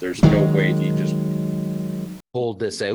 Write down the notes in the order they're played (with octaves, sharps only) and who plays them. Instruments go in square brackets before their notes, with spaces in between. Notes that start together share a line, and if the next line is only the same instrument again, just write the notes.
[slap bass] D#3 F#3 G#3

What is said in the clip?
There's no way he just Pulled this out.